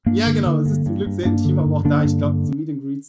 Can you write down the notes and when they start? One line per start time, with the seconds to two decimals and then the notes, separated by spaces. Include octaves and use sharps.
0.06 G2 A#3 D4
0.27 D3
0.46 D3
0.66 G2
0.86 G2
1.06 G2
1.25 G2 A#3 D4
1.45 D3
1.66 G2
1.85 D3 A#3 D4
2.05 G2
2.25 D3